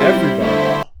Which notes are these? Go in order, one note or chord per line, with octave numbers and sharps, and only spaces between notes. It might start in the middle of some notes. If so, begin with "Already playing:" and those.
Already playing: C3 G3 E4 C5
D3 A3 E4 C5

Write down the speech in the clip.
everybody. Huh.